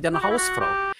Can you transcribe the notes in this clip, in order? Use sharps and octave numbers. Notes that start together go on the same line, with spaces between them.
G4
F#4
E4
F#4
G4